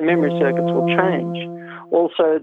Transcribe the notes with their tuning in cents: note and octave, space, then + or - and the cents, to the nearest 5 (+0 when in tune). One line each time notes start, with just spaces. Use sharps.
F3 -40